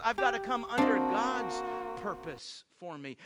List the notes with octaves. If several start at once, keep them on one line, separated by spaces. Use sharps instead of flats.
G4
A#3 C4 D4 F#4 D#5 F5 A5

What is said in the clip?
I've got to come under God's purpose for me.